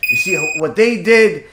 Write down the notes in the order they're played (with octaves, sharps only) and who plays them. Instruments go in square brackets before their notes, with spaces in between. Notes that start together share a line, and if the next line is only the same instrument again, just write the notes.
[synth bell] D#7